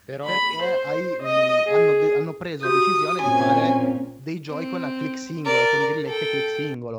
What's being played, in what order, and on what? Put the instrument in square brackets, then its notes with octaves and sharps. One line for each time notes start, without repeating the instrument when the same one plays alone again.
[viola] B5
C5
D#5
G#4
[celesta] F#4 G4 G6 [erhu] D#6
[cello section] A#2 C4 C#4 [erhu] G#5
[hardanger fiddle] C4
A#4 D5
A4 G5